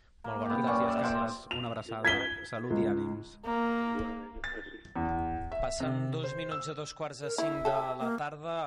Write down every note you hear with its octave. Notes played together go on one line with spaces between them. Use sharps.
A#3
B3 G4
A#2 C#4 D5 C#6
D5 E5 F5
C5 D5 G5
F7
G#6 B6 G7
C#2
A#3
A6
E2
E5
C3
C5
E6
A#4
E4 E5
G4 A4
A#3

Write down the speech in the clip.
Molt bona gràcies, tarda. Gràcies, Carles. Una abraçada. Gràcies. Salut i ànims. Igualment, merci. Passen dos minuts a dos quarts de cinc de la tarda.